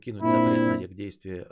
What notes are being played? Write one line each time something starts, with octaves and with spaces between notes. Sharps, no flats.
A#2 C4 D4 E4